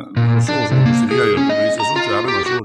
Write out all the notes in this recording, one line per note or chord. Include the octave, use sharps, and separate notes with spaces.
A#2
D4
C3
A#3
G#4
C#4
D#5
A#5
F4
G4
F#4